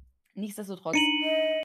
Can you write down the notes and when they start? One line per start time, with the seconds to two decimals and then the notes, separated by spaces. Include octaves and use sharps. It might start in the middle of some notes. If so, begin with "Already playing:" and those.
0.93 D4 D#4 A#5 C#7 D#7 F#7
1.23 D#5